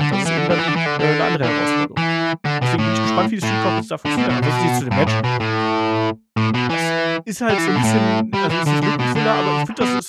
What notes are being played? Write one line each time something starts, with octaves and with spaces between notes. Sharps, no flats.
D3
G3
E3
D3
D3
E3
D3
E3
D3
D3
E3
D3
E3
D3
B2
A2
A2
D3
B2
B2
B2
G2
A2
B2
A2
A2
B2
E3
G3
E3
D3
B2
A2
G3
E3
D3
D3
B2
D3
B2